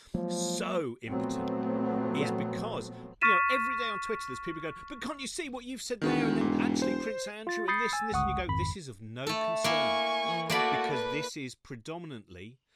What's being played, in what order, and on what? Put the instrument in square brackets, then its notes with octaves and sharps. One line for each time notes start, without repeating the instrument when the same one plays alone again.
[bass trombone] F3 [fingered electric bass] F#3 G#3 A#3
[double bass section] A#2 F3 F#3 A3 B3 C4
[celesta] C#6 F6 A6 B6 D#7 E7
[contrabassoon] E1 [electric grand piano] D#3 G#3 F#4
[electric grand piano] G#2
C5
[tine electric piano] F4 A6
B5 D#6 G6 A6 C7 C#7
G#5 E6 A6
G1 C#2 F#5 C#6 D#6
G#1 F2 B5
[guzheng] A3 A4
[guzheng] A#3 E4 [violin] G#5 C#6
[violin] A3 F#4 [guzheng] A#3 D5 B5
[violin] B4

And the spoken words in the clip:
so impotent is Yeah. because you know every day on Twitter there's people going, but can't you see what you've said there? And then actually Prince Andrew and this and this, and you go, this is of no concern Mm. because this is predominantly